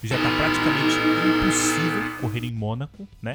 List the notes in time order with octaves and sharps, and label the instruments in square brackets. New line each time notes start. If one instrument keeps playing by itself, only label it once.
[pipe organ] A#2 B3 [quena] D#4 [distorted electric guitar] A4 B4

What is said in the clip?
Já tá praticamente impossível correr em Mônaco, né?